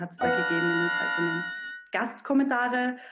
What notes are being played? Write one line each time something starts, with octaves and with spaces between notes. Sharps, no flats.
D4 B4 F5 F#5 B5 F#6 A#6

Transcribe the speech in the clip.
hat es da gegeben in den Zeitungen. Gastkommentare,